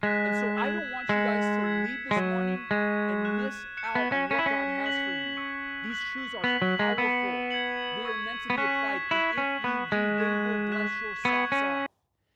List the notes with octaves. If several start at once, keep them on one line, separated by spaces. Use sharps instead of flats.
G#3 F#6 B6 E7
E6 G#6 E7
G#3 E6 C#7 E7
E6 G#6 B6
G#3
F#3 C#6 G#6 E7
G#3 G#6 E7
C#6 F#6 E7
F#6 C#7 E7
B3
C#4
C#4 G#6 B6 E7
E4
C#4
F#6 B6 F#7
C#6 E6 C#7 F#7
F#6 B6 F#7
B3 E6 B6 F#7
F#3
G#3
B3 E6 C#7 E7
G#6 C#7 F#7
C#6 E6 G#6
B3
C#4 F#6 B6 E7
E4 C#6 F#6 B6 F#7
C#4
B3 C#6 F#6 E7
G#3
C#6 G#6 E7
F#6 B6 E7
B3 C#6 E6 G#6
C#4